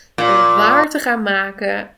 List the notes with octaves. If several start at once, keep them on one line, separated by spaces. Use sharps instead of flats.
A#2